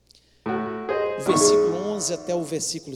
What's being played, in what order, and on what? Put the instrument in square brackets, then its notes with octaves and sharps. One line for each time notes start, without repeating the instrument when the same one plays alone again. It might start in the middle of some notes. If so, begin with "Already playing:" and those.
[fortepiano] A2 F#4
G#4 C5 D#5
E2 G#2 C#6
[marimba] G#4